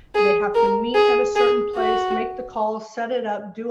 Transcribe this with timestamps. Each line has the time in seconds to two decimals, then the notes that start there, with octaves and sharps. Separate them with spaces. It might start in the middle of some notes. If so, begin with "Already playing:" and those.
0.15 G#4
0.55 A#4
0.95 G#4
1.36 G#4
1.76 F#4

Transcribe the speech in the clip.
They have to meet at a certain place, make the call, set it up, do